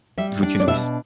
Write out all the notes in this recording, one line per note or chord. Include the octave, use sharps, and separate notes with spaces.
G3 E5
D4
D5
B2 E5